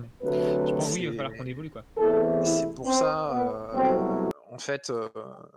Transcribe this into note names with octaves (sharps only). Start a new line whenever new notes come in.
D2 C3 F#3 A3 B4
E2 C3 E3 A3 A4
E4
C4
B3
C2 B2 F#3 A3 C4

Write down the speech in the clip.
Mais je pense oui, il va falloir qu'on évolue quoi. C'est pour ça, euh, en fait, euh,